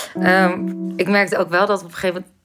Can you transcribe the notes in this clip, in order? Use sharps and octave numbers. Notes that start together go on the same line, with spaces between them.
F#3 E4